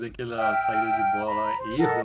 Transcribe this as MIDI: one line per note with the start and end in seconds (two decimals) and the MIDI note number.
0.38 1.22 76
0.38 1.22 79
0.38 1.22 89
1.26 1.56 82
1.26 1.56 83
1.57 1.76 72
1.78 2.00 69
1.78 2.00 70
1.78 2.00 75
1.78 2.00 78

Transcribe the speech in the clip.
daquela saída de bola, erro